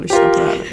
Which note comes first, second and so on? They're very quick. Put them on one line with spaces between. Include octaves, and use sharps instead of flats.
G4 F4 A#4